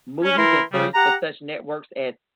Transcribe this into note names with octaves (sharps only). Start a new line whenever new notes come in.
C#4
E3 E4 A#4 C6
C#3 G3
G4 F#5 A#5